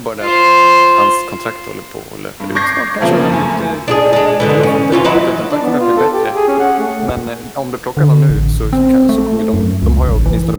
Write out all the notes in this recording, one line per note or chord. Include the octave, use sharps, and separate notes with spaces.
F4 C5
G2
C#6 D6 G6 G#6 A#6 C7
C#3 F3 A#3 B3 A4
F#2 A3 G#5
D4 E4 G#4
G#3 D4
G#2 D3 E3
C#4
E3 C#4 F4
F#3 D#4 E4
D4
B3
F4
A4
G4
G#4
C#4
F#5
A3
D3
A1
C4
A3
F#2
C#2
A1
E3